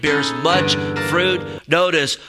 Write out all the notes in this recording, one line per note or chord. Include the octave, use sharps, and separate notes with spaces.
C#4 D#4 E4 G#4 A4
E2 G2 D3
A#3 A#4 D5 A5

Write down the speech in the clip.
bears much fruit. Notice,